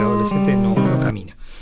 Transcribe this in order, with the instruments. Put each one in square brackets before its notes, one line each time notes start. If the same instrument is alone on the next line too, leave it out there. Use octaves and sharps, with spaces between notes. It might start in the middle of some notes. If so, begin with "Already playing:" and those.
Already playing: [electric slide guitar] G#3
G3
C3 D#3 G3
F#3